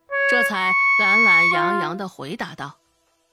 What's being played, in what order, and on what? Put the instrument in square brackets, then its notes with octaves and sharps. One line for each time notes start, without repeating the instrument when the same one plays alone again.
[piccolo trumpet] C#5
C#6
F4